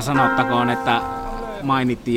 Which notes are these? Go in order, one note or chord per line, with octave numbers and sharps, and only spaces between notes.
C4 A#4 C5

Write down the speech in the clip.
sanottakoon, että mainittiin